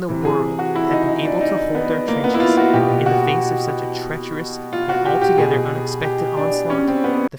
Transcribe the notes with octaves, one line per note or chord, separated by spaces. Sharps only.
C3 E3
G#4
F#4
E4
D#4
D#4
D4
D#4
B3
A#3
B3
E4
F4
F#4
B2 G4
F#4
F4
F#4
G4
G4
B2 G#4
G4
D4
C#4
C4
B3